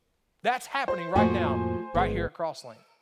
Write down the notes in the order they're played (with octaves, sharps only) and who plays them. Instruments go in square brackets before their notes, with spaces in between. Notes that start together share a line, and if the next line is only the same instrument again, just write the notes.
[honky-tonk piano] C5
[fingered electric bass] F2 A2 A#3 [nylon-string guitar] F3 A3 F#4 [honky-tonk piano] C5 G#5
[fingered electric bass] G1 [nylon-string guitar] G#3 B3